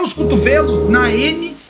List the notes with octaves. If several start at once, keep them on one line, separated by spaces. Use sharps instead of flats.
A1 D#2 D#4 G#4